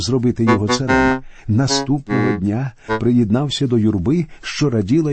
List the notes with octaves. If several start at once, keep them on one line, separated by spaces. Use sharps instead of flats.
B2
B2
C3
C#3
G#2
A2